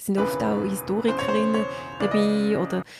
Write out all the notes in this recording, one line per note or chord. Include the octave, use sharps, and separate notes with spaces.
E1 D#2 C#3 E3 B4
E1 E2 C#3 E3 C5
C#5
C5
C#5
C#2 C#3 E3 D5
D#5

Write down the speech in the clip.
Es sind oft auch Historikerinnen dabei oder